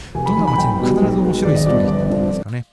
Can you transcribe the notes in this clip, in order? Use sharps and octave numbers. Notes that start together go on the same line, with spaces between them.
F1 G#5
B5
D#2 D#3 G#5
B5
B1 G5
B2 G3 B3
B1
B2 G#3 B3
G#1 D5
D#5
G2 F3 B3 D5
G1 D5
G2 D3 F3 C4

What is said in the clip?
どんな町にも必ず面白いストーリーって言いますかね。